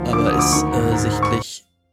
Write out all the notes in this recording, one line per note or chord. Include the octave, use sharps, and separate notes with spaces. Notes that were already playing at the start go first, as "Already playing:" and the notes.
Already playing: D2 D#3 F3
D3 D6
D#6
D2
D6
D#3 C#6
G#2
G#2
G#2
C#6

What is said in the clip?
aber ist äh, sichtlich